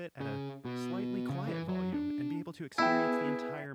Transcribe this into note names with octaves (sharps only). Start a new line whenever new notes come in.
C#3
B2
C#3
E3
F#3
D4
B3 E4 G#4 B4 E5 G5